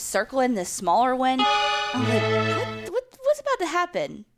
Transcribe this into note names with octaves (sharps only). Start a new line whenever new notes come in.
G#4 D5 D#6 F#6
A2 A4 E5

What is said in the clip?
circling this smaller one. And I was like, what, what what's about to happen?